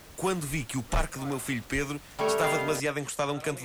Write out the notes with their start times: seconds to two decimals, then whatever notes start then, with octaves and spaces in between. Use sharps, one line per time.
2.19 G3 A3 A#4 C#5
2.43 G3 B3 D#4 A#4 C5 F5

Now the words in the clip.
quando vi que o parque do meu filho Pedro estava demasiado encostado a um canto